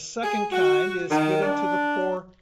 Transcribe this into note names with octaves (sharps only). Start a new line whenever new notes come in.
G#4
F#4
D#3
D4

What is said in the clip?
second kind is giving to the poor